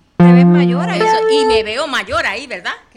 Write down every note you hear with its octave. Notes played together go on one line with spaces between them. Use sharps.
F3
A4